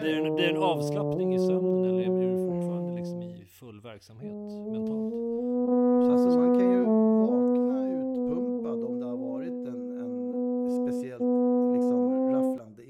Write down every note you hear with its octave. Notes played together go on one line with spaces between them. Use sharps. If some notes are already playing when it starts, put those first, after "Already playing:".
Already playing: D#3
D3
F#3
F#3
F#3
F3
G#3
A3
A#3
B3
B3
A3
B3
C4
B3
A#3
B3
C4
B3
B3
B3
C4